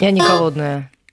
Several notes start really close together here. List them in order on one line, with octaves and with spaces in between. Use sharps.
F4 G#4 D5